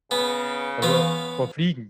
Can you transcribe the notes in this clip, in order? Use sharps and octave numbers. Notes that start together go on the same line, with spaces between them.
C#3 B3
E3 B3 F5 C6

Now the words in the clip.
Also vor Fliegen.